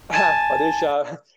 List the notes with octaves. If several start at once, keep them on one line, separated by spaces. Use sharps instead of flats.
G#5 A5